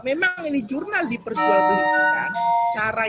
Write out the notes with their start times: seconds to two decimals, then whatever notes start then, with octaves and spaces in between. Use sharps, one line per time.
1.36 D#4 D5 F#5 A#5 E6
1.93 F#6
2.34 F5 A#5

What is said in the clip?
memang ini jurnal diperjualbelikan, cara